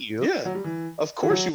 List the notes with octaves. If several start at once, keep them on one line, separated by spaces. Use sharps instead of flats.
F#3
G3
E3
E3
F#3